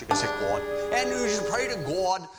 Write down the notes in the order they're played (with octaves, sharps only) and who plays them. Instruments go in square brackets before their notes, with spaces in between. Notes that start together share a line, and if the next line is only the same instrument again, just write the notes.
[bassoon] G3 [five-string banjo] D4 [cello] G#4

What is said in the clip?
You gotta say God. And you just pray to God